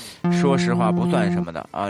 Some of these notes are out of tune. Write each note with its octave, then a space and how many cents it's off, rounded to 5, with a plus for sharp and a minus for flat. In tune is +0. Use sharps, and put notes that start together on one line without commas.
F3 +5